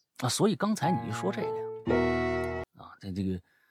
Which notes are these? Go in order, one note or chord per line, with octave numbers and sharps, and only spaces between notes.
A#2 G#5
A4
E2 B2 F#4 A#4 E5